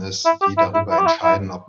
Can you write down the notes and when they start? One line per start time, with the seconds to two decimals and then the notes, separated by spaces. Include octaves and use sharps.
0.25 E4
0.42 G4
0.58 E4
0.74 E4
0.91 E4
0.98 G4
1.06 E4
1.23 E4